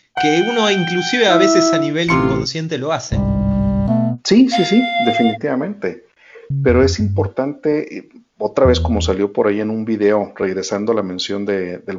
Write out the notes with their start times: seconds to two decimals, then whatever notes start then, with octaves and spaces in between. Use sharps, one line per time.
0.17 F#5 G5
1.29 E4 E5
2.09 A1 C3 F4 C6 C#7
3.12 G1 C2 G#2 G3
3.88 B2 A3
4.51 F5
6.50 C#3
6.69 E2
6.83 F2
7.00 G2
8.65 E2